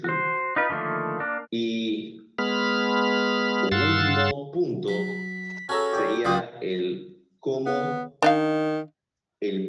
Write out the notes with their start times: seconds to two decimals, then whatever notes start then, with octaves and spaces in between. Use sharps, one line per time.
0.04 F#4 C5
0.56 D#4 F4 B4
0.70 D3 D#3 F3 A3 A#3
1.20 A#3 D4
2.38 G#3 B3 B5 F6
3.72 G2 F5 F#5 C6 E6 A6
4.88 F#3 B6
5.69 C#4 F#4 G#4 A4 C#5 A#5 E6
5.93 G4 D5
6.25 C#2 F#3 F4 G4 F#5 B5 D#6
7.66 B3
8.22 D#3 D4 D#4 F5